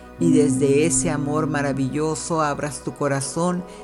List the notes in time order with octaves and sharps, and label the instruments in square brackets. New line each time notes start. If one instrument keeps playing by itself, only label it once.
[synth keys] B2 C4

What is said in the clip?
y desde ese amor maravilloso abras tu corazón